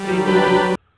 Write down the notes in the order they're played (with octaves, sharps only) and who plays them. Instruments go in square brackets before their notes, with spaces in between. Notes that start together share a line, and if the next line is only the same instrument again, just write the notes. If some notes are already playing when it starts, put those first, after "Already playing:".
Already playing: [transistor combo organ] G3
[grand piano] F#3
[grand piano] F#3 [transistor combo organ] D4 G4 B4
[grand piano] F#3